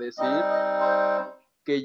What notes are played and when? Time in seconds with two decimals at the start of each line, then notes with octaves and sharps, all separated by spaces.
0.18 G3 C4 D#4 D#5
0.49 D#5
0.80 C5